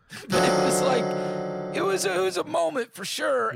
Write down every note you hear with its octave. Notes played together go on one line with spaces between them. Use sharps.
D3 D#3 F3 F#3